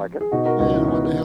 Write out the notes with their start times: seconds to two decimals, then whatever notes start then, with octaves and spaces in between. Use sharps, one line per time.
0.21 G#4
0.32 B2 D#4 F#4
0.45 F#4 A#4
0.59 C#2 D#4 F#4
0.74 C#4 E4
0.88 C#2 B3 D#4